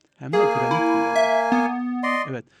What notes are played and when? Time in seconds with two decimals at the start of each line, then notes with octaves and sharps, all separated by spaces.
0.33 A#3 G#4 G#5
0.71 E4
1.16 E5
1.52 B3
2.03 D5 D#5 C6